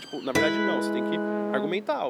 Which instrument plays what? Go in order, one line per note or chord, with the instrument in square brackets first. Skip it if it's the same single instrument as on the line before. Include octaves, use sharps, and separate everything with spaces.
[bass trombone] G#3 [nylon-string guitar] E4 [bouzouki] B4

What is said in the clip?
Tipo, na verdade, não, você tem que argumentar.